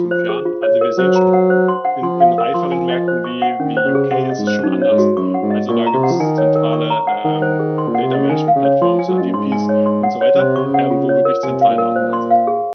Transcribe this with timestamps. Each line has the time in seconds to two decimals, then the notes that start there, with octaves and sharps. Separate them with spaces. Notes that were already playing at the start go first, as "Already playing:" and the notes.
Already playing: F3 F4
0.11 C5
0.29 G#4
0.46 F4
0.63 C#5
0.81 A#4
0.98 F#3 C5
1.16 A#5
1.33 F#5
1.50 C5
1.68 C6
1.85 F#5
2.02 F3 C6
2.20 F5
2.38 A#4
2.54 F3 C6
2.72 G#5
2.90 D#5
3.08 C5
3.24 C#6
3.42 F#5
3.60 D#3 C#4
3.77 C5
3.85 C#3
3.95 G#4
4.11 C3 F#5
4.30 D#5
4.38 G#2
4.47 C5
4.64 F#2 D#4
4.82 C#5
4.91 G#2
4.98 F#4
5.17 F#2 C#6
5.34 F#5
5.42 G#2
5.50 D#5
5.69 A#2 C#6
5.86 A#5
5.94 C3
6.03 F#5
6.11 F3
6.20 D#3 G#5
6.38 C#5
6.56 A#4
6.73 C#6
6.90 A#5
7.07 F#5
7.25 D#3 F#5
7.42 C5
7.60 G#4
7.78 C6
7.88 A#2
7.95 F#5
8.02 C3
8.13 C#3 D#5
8.30 D#3 G#5
8.48 F5
8.56 C#3
8.65 C#5
8.82 F3 C6
8.99 G#5
9.08 F#3
9.17 F#2 D#5
9.34 G#2 C6
9.52 G#5
9.69 C#5
9.86 C6
10.03 F#5
10.21 C#5
10.34 C#3
10.39 C3 C5
10.56 C3 C#6
10.65 C#3
10.74 F#5
10.90 F4
11.09 C#5
11.25 A#4
11.43 C3 G#5
11.61 F5
11.70 A#2
11.78 A#4
11.96 C5
12.13 C6
12.30 F5
12.47 G#4